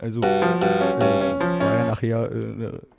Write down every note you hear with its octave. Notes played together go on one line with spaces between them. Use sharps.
G2 F#4
F3
G2 F#4
C#4
G2 C#4
C#4
F3
C#4